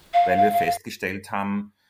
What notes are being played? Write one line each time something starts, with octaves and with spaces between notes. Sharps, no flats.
F5
F5
F5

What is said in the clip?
weil wir festgestellt haben,